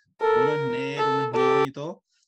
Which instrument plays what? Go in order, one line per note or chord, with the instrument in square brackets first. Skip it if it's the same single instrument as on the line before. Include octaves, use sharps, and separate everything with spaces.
[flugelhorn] A4 [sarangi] A#4
[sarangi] A4
[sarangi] G4 [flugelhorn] A4